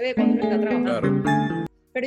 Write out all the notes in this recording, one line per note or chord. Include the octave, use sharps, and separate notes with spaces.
A3 B3 D4
A3 G#4
B3
C#3 G3
D3 A3 G#5 A6
E3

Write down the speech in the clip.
ve cuando uno está trabajando. Pero